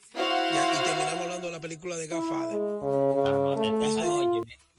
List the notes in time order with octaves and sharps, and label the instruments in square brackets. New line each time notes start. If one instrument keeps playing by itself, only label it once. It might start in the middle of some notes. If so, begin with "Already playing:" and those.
[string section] E4 F#4 C5 F5 F#5
[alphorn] E4
G#3
C#3
C#3
A3
F4